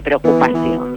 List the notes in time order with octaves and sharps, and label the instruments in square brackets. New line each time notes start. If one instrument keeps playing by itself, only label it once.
[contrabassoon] E3 [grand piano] B3
[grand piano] B3
[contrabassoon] E3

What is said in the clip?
preocupación,